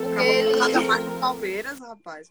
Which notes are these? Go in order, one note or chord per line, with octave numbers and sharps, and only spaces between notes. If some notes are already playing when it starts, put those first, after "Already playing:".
Already playing: F3 A3 C4 A4
A#4